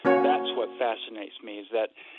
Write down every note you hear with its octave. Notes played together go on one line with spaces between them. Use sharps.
A#3 C#4 F#4 C#5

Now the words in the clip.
that's what fascinates me is that